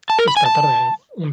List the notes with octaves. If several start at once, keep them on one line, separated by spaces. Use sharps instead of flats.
A5
A#4
B5
G#5
A5